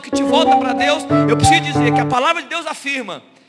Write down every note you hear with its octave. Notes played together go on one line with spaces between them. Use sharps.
C#4
B3
C#4 G5
F#5
D3 D4 E5
G5
D3 D4 F#5
G5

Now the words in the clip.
que te volta para Deus, eu preciso dizer que a palavra de Deus afirma